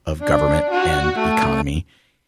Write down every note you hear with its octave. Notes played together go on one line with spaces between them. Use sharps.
D4
F#4
A3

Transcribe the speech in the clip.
of government and economy.